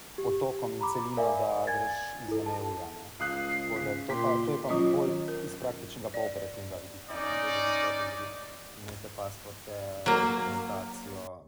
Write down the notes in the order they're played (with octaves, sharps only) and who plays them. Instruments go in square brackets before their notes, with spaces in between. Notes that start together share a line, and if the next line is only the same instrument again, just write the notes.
[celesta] G4
A#5 B5 D6
A#4 D5 E5 F5 G#5
G#5 G#6 A6
E4 A4
A5
[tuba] C#2 [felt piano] F5 D#6 F#6 [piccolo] C7
[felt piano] C#3 B6
[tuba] A#2 [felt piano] G5 D6 B6 [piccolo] C6
[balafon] D#3 F#3 C#4 F4 D#5
A#4
D5
[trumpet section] C#4 D#4 D5
[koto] F#3 A#3